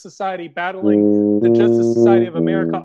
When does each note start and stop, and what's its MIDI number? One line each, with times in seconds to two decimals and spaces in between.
0.83 1.39 44
1.41 1.93 46
1.95 2.21 46
2.35 2.74 40